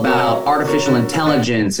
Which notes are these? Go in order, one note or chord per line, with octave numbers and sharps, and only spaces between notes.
C3 F#4 A#4 C#5
D3 F#4 A#4 C#5
D3
D3 B4 D5 F#5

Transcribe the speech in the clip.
about artificial intelligence,